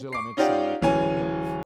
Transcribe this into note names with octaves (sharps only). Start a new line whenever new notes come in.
C#6 D6 C7
C#4 D#4 F4 G4 D5 F#5
D1 E3 C#4 G#5